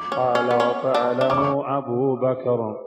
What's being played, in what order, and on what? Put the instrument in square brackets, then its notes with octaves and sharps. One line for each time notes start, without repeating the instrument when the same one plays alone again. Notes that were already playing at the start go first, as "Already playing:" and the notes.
Already playing: [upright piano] D6
[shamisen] C#4
C#4
B3
C#4
D4
D4
[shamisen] C#4 [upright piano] D6
[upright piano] C#6